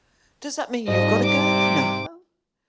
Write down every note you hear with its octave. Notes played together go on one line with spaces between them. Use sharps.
F2 G#2 G3 D#5
C3 D6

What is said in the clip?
Does that mean you've got to go? No.